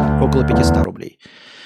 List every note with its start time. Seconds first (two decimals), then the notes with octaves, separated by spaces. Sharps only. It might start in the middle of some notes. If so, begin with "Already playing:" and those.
Already playing: D2 D3
0.50 E2 E3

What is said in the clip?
около 500 рублей.